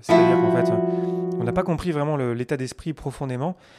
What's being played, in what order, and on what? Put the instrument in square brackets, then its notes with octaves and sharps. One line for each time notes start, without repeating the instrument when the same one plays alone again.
[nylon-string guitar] F3 G3 E4 F#4 E5